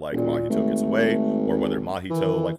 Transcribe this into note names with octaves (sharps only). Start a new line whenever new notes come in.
E1 A#2
G#1 A3
D#3 E3